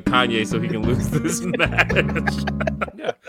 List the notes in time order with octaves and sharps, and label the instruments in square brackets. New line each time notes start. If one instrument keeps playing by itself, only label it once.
[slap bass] G3 D4
E3 F#3
G#1 F2 G#2
A#3
A#1
D2 C#3 F#3 G#3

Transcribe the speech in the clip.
Kanye so he can lose this match. Yeah.